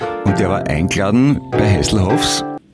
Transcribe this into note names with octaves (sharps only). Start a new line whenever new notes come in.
A#3 D4 F4 A4
C3 F3
B2 D3 E3 D#4
D3 E4 G4 C5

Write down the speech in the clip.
Und der war eingeladen bei Hasselhoffs